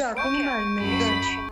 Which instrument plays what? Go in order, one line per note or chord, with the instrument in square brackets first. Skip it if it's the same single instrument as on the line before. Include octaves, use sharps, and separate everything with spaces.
[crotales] C#6 G6 D7
[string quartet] F#2 B5